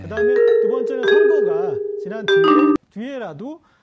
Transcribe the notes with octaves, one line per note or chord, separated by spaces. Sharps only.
G#4
A#4
A4
G4
G#4
G4
D#4
D4
D4